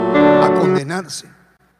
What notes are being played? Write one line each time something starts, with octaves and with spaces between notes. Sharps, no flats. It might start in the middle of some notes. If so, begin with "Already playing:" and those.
Already playing: A#2 F#3 A3
D3 D4
C#3 F#3